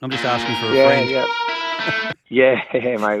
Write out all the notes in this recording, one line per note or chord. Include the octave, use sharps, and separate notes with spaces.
A#2
A#4
E4
A3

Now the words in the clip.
I'm just asking for a yeah, friend. Yeah, yeah, yeah, mate.